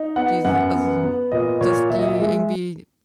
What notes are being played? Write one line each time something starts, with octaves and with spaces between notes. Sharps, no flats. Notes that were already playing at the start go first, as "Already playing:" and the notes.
Already playing: D#4
B3 F#5
F#2 F#5
B3
B3
A#2 D#5
A#2 C#5
A#2 E5
D#5
E5
G#3